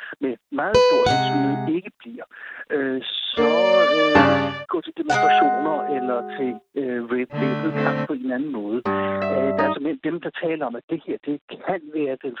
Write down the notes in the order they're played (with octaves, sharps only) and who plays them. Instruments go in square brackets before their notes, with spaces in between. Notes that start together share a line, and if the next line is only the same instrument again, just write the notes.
[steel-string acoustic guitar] B4
C3 G#3 F#5
[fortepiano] A#3 [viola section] D5
[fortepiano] G2 C#3 A5
[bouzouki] G#3 B3 F#4 F#5
[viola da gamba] D3 A3
D3 A3 C4
[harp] G2
E5
D#4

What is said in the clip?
med meget stor sandsynlighed ikke bliver, øh, så øh, vil gå til demonstrationer eller til øh, væbnet kamp på en anden måde. Øh, der er altså dem, der taler om, at det her det kan være den